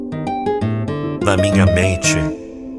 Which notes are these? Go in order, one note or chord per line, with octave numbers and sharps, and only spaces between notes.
D#3
G5
G#4
A2
D3
F4
D#5
G2
D#5
E5
D#3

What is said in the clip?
Na minha mente,